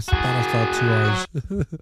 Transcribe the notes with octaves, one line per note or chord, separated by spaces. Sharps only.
F#4 G#4
F#4 C#5